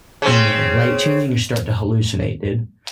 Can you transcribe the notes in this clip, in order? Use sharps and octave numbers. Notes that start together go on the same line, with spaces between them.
C#3 C4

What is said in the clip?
and the light changing, you start to hallucinate, dude.